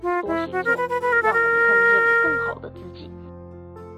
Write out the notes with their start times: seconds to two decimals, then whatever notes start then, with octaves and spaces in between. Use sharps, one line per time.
0.03 F4
0.27 E4
0.52 F#4
0.65 A#4
0.77 B4
0.89 B4
1.02 B4
1.12 A#4
1.23 A4
1.33 A#4